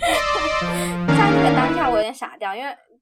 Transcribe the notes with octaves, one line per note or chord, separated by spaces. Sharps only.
D5 D#5 C6 D6 E6
F3
D#3 A#3 C#4 D4 A#4 F5
E4 B4